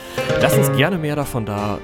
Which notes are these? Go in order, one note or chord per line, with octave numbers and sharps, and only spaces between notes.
C4
D#3
D#3
C#3